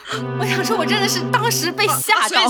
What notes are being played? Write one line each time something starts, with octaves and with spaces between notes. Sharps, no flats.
C3 A#3 B3 G4